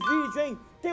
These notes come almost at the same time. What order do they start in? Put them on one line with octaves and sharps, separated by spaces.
C6 D6 F#6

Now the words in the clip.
vídeo, hein? Tem